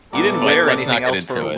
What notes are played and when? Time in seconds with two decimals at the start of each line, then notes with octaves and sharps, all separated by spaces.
0.13 A#2 G3 B3 E4 A4 D5 F#5 A#5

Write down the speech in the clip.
You didn't wear anything else for a it.